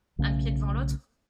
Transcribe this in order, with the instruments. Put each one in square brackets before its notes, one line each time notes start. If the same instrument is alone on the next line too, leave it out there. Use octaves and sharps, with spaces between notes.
[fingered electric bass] B1 C#3 A3 C#4